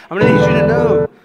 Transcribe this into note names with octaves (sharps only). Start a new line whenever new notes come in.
E2 D3 G3 B4
D5
D5
A4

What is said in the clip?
I'm going to need you to know